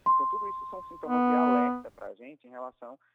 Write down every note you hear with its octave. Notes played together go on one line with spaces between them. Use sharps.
C6
B3